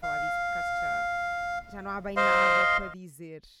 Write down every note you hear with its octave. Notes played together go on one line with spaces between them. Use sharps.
F5
C5 D#5 F5 C6